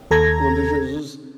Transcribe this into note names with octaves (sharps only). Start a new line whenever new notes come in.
D#2 A4 A#5 G#6 A#6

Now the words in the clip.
Quando Jesus